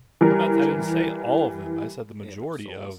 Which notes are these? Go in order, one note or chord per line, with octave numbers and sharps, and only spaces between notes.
E3 G3 A#4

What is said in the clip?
I'm not. I didn't say all of them. I said the majority souls.